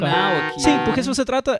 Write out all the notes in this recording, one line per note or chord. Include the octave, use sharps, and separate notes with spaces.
D#3 D#4 F#4 B4 F#5 A5
D#3 D#4 F#4 B4 F#5 A5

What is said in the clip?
banal aqui. Sim, porque se você trata.